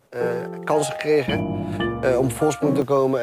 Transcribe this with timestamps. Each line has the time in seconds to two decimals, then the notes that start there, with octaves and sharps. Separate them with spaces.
0.20 F3 G4 A4
0.71 D#5 F5 G5 G#5
1.27 G#1 G2 A#2 E3 D7 F#7
1.79 C#2 A#2 D6 A6 F#7
2.39 F5 D6 F6
2.61 D#3 F#3 C4 C#4 E4